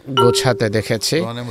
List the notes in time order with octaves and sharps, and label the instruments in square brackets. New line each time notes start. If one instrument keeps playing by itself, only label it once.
[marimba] G4 A#5